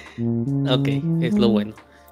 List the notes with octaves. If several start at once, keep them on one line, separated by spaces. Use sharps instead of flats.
A#2
C#3
E3
G#3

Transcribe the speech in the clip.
ok, es lo bueno.